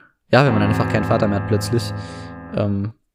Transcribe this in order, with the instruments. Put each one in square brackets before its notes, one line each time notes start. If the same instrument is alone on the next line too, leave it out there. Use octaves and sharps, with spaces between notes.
[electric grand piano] E2 C4 F#4 [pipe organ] G#2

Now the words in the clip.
ja, wenn man dann einfach keinen Vater mehr hat plötzlich. Ähm,